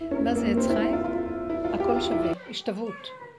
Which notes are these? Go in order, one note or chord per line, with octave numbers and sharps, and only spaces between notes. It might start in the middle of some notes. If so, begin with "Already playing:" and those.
Already playing: E4
C#4
A#3
C4
E4
E4
F4
F4
E4
F4
G4
F4
E4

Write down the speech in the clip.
מה זה עץ חיים? הכל שווה, השתוות.